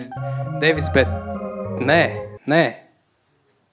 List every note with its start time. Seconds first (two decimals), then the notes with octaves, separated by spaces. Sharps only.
0.12 G5
0.16 C3 C#5 F5
0.46 D#3 C#5 F5
0.75 F2 D#5 G5
1.06 G#3 C#5 F5
1.34 G3 C5 D#5
1.64 G#2 A#4 C#5
1.94 G#2 G#4 C5